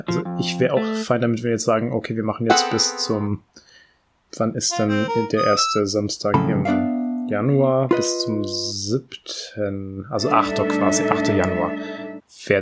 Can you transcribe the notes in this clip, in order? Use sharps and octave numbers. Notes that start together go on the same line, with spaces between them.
F3
F2
A3
B3 C4 G#4 A4 F#5
F4
C4
A#4
D#6
E6
F2 A2 C#3 F#3 A4 B5
B3 D4 D5 E5 F5
F4 B4 D#5
A2 G3 D4 D#4 A4 E5